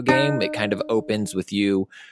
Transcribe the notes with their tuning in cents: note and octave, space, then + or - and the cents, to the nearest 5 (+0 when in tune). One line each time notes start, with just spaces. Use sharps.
D#4 -35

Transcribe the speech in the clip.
game. It kind of opens with you